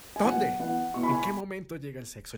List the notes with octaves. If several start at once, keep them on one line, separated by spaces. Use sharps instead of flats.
G#5
B2 F#3 B3 F#5
E3 B3 E4 F#5
B2 B3 E4 C#6
B5
G#5
B5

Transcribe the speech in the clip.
¿Dónde? ¿En qué momento llega el sexo?